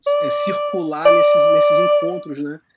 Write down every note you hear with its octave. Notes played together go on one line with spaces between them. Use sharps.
D5
D5